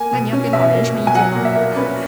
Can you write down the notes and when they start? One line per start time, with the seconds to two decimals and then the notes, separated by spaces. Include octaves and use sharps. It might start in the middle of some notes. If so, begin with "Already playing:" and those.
Already playing: A#3 G#5
0.12 B2
0.33 C#4
0.53 B2 E5
0.73 A#3
0.94 B2
1.07 G#5
1.14 F#3 F#5
1.35 A#2
1.45 E5
1.56 A#3
1.76 C#4 B4